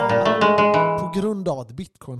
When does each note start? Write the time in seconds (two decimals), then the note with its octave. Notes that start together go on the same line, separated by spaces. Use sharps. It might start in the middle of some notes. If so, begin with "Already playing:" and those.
Already playing: G3 A#3
0.09 A#2
0.25 A3
0.41 G#3
0.58 G#3
0.74 E3